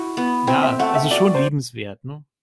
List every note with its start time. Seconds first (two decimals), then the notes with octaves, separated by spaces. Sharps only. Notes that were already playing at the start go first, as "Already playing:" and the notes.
Already playing: E4 F#4
0.17 B3
0.47 C4 G5
0.63 E5
0.79 A3 F#5
0.95 E5
1.11 F#4 D5
1.35 C5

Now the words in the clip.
ja, also schon liebenswert, ne?